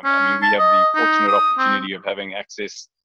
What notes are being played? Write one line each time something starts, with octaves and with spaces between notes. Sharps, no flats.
C#4
A5
D#5
D#4
D#6
C4